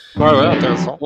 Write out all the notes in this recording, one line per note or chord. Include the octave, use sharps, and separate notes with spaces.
G2 A#2 D4
F2 E3 F#3